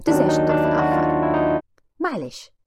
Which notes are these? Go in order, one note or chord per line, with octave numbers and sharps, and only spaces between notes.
D#2 D#3 F#3 D4
D#4
D4
E4
F#4
F4
E4
D#4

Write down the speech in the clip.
تزعج الطرف الآخر معلش